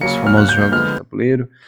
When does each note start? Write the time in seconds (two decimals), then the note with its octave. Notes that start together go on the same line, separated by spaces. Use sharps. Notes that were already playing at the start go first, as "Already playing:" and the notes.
0.01 C#3 F#3 A#3 C#7
0.26 F6
0.37 F#6
0.49 G6
0.61 G6
0.72 D3 F3 G#3 B3 F6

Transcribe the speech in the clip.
os famosos jogos de tabuleiro.